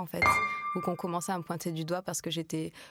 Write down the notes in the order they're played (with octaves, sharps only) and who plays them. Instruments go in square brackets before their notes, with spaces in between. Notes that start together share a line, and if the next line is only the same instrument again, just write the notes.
[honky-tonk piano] D6 C7